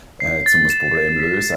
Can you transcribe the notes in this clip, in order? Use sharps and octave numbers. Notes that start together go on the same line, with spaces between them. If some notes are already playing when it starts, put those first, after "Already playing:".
C7
A6
E7
A6
B6